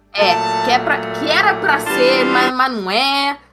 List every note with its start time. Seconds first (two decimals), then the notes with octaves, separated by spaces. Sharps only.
0.18 A#2 F#3 A3 A5
1.85 E3 G3 B3 D4 F4 A5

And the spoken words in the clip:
É, que, é pra, que era pra ser, mas, mas não é.